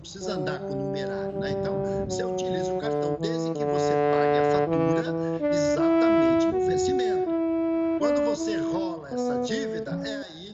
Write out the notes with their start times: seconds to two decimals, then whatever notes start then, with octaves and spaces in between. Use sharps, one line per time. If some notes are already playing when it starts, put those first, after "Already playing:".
0.21 F#3
0.59 G3
1.33 G3
2.07 F#3
2.81 D3
3.18 E3
3.55 D3
4.67 E3
5.04 E3
5.40 D4
5.78 E4
6.52 F#4
7.26 E4
8.00 D4
8.38 E4
9.12 B3
9.49 A3
9.86 C#4